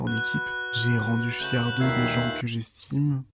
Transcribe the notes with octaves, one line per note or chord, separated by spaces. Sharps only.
F#4 B4 F#6
C#3 A3 G6 E7 F#7
D#2 A#2 D#3 E5 E6 G#6 C7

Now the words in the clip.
en équipe. J'ai rendu fier d'eux des gens que j'estime.